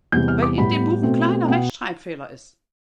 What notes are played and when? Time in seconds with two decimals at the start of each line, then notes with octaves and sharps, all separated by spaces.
0.12 E2 C3 G3 G6
0.28 F6
0.42 D6
0.57 A2 G3 B3 B5
1.02 B2 A3 C4
1.48 B2 B3 G5